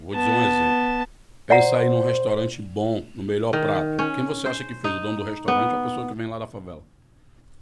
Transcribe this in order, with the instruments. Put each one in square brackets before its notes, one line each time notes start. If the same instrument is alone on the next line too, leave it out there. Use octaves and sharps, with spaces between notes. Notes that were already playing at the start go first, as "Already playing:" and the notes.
[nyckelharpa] B3 A5
[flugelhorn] C5 [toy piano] D5 F#5 A#5
[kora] D#3
C#4
C5
D#4
B3